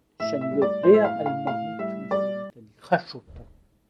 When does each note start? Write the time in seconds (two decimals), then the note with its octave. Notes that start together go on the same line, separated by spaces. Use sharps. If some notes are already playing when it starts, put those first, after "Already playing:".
0.20 A2 E5
0.41 E5
0.51 G3
0.62 D5
0.83 A2 C5
0.94 E5
1.05 F5
1.15 A2
1.26 F5
1.47 A2 F5
1.79 G3 E5
2.11 G3 D5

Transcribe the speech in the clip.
שאני יודע על מהות מסוימת, אני חש אותה,